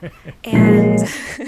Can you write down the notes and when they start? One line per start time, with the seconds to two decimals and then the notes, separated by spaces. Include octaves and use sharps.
0.53 A#1 F#3 G#3 A#3 C7